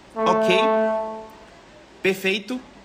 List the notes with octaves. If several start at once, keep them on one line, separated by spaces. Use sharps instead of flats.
A3
A3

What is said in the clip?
Ok? Perfeito?